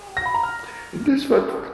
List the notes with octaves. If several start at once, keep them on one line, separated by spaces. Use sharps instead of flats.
A#6
B5
A#5
F6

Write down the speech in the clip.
En dis wat